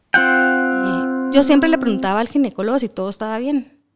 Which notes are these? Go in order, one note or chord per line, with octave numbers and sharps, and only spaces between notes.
C4 F4 F#5 G5